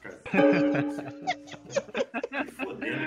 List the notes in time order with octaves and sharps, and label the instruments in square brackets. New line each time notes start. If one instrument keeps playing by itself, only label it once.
[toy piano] D4 G#4 A4 C#5